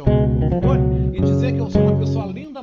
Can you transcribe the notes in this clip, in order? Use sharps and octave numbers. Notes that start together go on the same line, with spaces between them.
C#2 B2 G#3
D#3
F3
C#2 B2 F#3
F#2 C#3
F#2 C#3 G#3